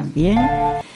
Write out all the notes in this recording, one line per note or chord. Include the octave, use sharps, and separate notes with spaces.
D#1
D3 F5 A5